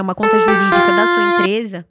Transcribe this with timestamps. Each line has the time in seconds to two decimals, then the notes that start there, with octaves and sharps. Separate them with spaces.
0.23 A4
0.48 G4
0.72 F4